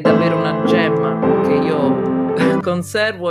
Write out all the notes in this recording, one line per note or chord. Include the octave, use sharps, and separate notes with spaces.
A2 E3 A3 C5 E5
A2 E3 A3
F2 C3 G3 A4 C5
F2 C3 G3
A4
C3 E3 G3 B4